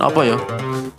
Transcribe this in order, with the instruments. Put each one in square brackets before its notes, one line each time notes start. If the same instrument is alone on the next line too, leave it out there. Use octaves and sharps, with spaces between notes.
[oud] D#3
F3
C#3
G2
A#2
C3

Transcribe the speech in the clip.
apa ya?